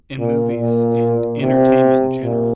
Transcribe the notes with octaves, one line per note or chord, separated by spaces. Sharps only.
A#2
A#2
C3
A#2